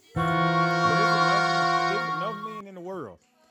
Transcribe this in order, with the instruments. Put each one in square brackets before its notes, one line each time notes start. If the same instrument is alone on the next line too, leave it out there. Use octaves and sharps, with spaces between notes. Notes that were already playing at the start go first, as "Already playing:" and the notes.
[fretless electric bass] E3 [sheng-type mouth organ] F4 C5 F#5 [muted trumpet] A#4 [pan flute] C#6